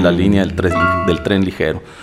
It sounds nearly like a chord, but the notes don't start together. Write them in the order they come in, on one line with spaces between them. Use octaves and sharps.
E5 C#6 F6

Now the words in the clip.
la ah. línea del, del tren ligero.